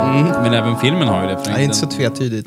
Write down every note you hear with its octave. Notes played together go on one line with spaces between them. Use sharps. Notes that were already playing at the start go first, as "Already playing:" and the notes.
Already playing: C3 F#3 A3 E4
C#4
C#3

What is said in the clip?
Mm. Men även filmen har ju det. för Nej, inte så den- tvetydigt.